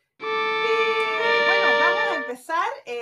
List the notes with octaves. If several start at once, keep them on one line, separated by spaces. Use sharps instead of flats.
A4 D6
A#4 D5